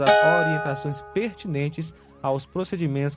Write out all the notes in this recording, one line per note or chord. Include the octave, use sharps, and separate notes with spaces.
G#4 D#5 F#5